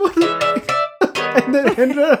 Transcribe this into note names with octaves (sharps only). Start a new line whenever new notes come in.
E3 G#3 C#4 E5
D5 E5
D5 E5
D#3 G3 B3 C#5 D#5